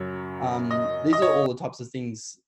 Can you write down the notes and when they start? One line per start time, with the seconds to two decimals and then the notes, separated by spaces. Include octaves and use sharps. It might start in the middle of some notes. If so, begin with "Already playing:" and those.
Already playing: F#2 C#3 F#3 C#5
0.71 D#5
1.13 D#5
1.22 C#5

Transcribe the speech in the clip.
Um, these are all the types of things.